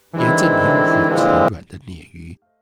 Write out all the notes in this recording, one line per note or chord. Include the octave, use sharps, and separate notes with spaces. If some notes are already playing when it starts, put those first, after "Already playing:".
G2 D#3 E3 G#3 C4 E4
D3
A#2 D3 F3 G#3 C4